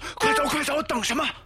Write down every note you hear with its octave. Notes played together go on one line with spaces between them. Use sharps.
A4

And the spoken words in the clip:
快走快走，等什么？